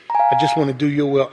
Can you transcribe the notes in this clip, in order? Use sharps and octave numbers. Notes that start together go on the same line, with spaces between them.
F5 G#5 A#5